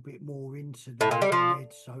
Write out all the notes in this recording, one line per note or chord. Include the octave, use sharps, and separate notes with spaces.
A2
A#2
G3
F3